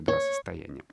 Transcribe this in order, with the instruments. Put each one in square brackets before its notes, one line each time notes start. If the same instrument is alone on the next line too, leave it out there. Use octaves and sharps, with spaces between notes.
[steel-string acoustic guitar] C#5